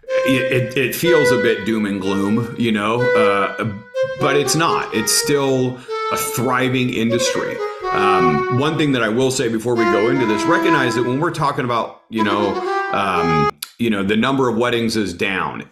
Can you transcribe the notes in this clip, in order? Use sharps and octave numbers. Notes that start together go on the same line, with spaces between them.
C5
B4
A#4
B4
C5
F#4
G4
G#4
A#4
A4
C#5
C5
B4
A#4
G#4
F#4
F4
D#4
E4
E4
F4
F4
F#4
G4
G#4